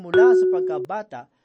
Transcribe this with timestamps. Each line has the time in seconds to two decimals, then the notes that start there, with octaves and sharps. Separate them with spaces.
0.14 F#4